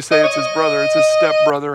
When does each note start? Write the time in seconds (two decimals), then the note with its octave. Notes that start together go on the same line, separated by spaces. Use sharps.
0.11 D#5
0.23 C#5
0.28 D#5